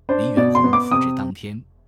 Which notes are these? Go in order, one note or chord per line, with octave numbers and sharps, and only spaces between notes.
D4 C5
B2 D5
C6
B3
D6
C3 D#6